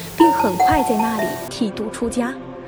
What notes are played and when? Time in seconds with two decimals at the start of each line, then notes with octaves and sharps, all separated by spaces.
0.20 E4 C#5 B5
0.39 A5
0.60 F#5
0.79 A5
1.00 A5
1.19 E5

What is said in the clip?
并很快在那里剃度出家。